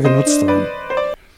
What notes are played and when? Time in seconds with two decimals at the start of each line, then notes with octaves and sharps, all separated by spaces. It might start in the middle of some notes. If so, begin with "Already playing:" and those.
0.04 C4 C5 D#5
0.26 D4
0.48 B4 D5
0.90 C5
0.97 D5